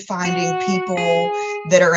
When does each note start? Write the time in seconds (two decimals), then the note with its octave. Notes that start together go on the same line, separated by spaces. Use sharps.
0.25 F#4
0.97 G#4